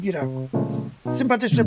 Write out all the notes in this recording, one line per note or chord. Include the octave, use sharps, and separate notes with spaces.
C3
A#2 C#3 F3 G#3 A3 C#4
B2 D#4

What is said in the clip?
w Iraku. Sympatyczne hmm.